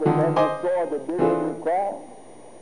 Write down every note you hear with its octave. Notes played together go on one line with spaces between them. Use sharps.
D3 D#3 F3
C5 D#5 G#5 C6 D6
E3 C4 D4 F4 G#4 A4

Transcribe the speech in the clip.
Does that destroy the dignity of Christ?